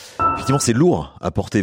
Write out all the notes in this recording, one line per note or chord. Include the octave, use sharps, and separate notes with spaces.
E6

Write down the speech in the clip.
effectivement c'est lourd à porter.